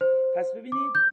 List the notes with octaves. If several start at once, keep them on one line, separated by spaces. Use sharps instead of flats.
C5
D6
G6